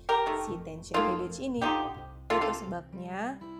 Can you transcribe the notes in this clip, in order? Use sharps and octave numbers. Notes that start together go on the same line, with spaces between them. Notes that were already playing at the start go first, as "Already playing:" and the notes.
G4 A#4
D#3 A3
D#3 A#3 F4 A4
D3 F3 A#3 D#4 G4
C3 F3 A#3 F4 A4
F4 A4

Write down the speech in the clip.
si tension headache ini. Itu sebabnya